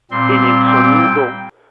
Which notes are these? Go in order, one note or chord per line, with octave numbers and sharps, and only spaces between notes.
A#2 G3 C4 C6
G5